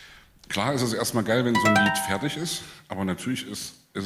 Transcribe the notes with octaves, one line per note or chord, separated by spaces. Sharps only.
B5
E5
G5
A#5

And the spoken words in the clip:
klar ist es erstmal geil, wenn so ein Lied fertig ist, aber natürlich ist, ist